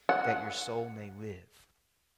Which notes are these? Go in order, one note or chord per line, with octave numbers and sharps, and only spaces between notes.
F#5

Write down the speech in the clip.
that your soul may live.